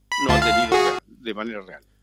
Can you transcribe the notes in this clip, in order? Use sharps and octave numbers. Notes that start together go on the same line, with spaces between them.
B5
D2 F4 A5
F5
F#4 G#4